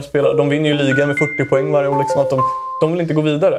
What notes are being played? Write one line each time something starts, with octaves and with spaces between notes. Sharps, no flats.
A#4
D4
F#6
C7
G4
A5
C5
C6